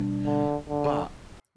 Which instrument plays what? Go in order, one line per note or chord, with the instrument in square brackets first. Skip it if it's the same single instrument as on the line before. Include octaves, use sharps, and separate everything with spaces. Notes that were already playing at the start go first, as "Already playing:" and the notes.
Already playing: [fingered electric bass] B2 G3 D4
[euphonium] D3
D3